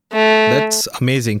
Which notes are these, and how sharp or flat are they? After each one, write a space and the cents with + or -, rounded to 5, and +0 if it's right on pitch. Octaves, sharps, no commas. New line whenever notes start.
A3 -15